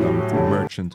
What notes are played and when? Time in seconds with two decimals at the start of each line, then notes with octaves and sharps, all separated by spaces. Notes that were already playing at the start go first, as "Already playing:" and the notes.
Already playing: A2 F#3 C#4 G4
0.32 D3 A3 C#4 E4 G4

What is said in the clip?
namnet Merchant